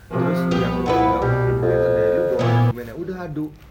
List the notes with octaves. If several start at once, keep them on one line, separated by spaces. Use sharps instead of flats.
C3 F3
C2 B3 G4
F2 B3 E4 B4
B2 G3
F2
A#2 E3 B3